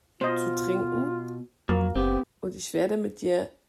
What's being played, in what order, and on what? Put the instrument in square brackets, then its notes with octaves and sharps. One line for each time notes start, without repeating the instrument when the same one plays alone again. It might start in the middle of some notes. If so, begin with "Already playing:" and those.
[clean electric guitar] B2 [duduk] F4 [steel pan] C5 D#5
[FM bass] F2 [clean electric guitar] F#3 [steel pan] A#3
[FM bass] F#1 [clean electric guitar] B3 C4 [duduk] G4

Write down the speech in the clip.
zu trinken. Und ich werde mit dir,